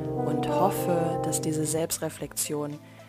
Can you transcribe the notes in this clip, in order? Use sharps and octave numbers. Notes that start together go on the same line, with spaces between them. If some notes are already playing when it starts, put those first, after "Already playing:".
Already playing: F2 C3 D#3
B3
D4
C4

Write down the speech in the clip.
und hoffe, dass diese Selbstreflexion